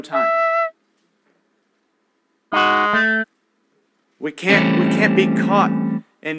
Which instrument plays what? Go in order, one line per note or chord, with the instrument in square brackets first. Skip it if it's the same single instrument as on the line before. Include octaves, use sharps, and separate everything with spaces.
[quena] E5
[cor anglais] G#3 [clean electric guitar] D#4 F#4
[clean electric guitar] A3
E3 G3 A3 C4 C#4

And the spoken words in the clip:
time. We can't, we can't be caught in